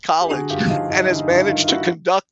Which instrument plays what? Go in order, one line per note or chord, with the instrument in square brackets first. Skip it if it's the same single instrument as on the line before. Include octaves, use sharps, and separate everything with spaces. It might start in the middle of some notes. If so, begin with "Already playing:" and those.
[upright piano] G4
D3 F#4 G#4
G2 F4 G4
F3 D#4 F4
G2 D#4
D3 E4
D#4
G2 E4
D#3 D#4 F4
F4
D#3 E4 F#4